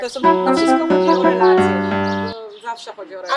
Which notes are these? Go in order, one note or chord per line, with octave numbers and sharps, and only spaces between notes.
F#3 E4
C4
E4
C4
F#3 D4
E4
F#3 E4
F#4
G2
G2